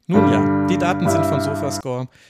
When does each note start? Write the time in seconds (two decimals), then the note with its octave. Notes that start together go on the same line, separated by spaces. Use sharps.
0.14 G2 D3 G3 D4
1.05 G2 G3 E4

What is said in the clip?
Nun ja, die Daten sind von SofaScore.